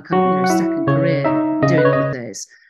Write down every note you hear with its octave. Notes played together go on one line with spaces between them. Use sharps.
F#3 F#4
F#5
E4 E5
C#3 C#5
D#4 E5
C#3 D#5
B4
C#5
D#5